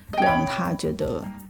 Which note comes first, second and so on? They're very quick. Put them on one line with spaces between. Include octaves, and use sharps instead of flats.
D#5 G5 C#5 B5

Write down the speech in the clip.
让他觉得